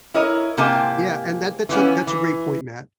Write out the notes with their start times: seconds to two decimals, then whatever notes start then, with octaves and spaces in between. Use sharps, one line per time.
0.14 E4 A#4 C#5 D#5
0.57 G#2 C3 A#3 G4 G#5 A5
1.69 E3 F3 G3 B3 C#4
2.07 E3